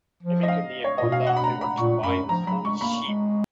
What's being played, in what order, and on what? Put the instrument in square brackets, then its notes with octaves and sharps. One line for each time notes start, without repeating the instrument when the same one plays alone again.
[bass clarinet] F3
[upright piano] D#5
F5
C#5
[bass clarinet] A#2 [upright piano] D#5
[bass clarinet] B2 [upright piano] F5
[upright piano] F#5
B5
A#5
B5
[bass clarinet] A#2 [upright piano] C#6
[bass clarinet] F#2 [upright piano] B5
[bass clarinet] F3 [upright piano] A#5
[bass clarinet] F#3 [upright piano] B5
[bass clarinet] G#3 [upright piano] C#6
[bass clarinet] A#3 [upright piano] B5
[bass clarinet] G#3